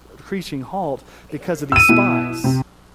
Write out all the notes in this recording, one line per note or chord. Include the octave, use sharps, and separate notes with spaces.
E6 D#7
B2 E4
C3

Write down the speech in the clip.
screeching halt because of these spies.